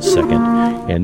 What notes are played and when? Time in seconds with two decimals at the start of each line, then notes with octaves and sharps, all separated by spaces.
0.05 G4
0.11 F#4
0.16 F4
0.22 E4
0.27 A#3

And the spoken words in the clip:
second. And